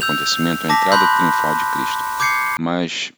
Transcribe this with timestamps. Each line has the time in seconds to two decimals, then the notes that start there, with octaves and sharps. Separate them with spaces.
0.01 E6 G6 F7
0.69 A5 D6 A#6 B6
0.92 B5 C6 F#6 G6
2.20 D6 G6 G#6 C7 C#7